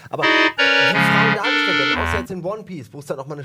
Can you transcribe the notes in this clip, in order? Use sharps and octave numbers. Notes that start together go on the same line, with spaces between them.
D#4 E4 F#4 G#4 D5 D#5
C#4 A#4 B4 C#5 D5 A#5
C#3 F3 G#3 C#4
D4 A4 A#4
E2